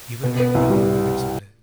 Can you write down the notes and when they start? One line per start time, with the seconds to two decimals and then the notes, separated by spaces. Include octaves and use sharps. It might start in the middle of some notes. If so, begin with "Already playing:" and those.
0.23 B2
0.39 B3
0.55 C2
0.70 G3